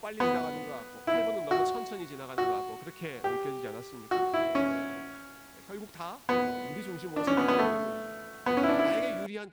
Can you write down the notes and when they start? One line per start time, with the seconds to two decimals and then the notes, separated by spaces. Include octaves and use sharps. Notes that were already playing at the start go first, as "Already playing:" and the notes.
0.20 B3
1.07 E4
1.51 F#4
2.38 F#4
3.24 G4
4.11 F#4
4.34 E4
4.55 C#4
6.29 B3
7.16 D4
7.27 C#4
7.37 B3
7.48 B3
7.59 A3
8.46 B3
8.57 C#4
8.63 E4
8.68 D4
8.79 E4